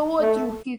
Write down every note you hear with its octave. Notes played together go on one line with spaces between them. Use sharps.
A3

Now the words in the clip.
outro que,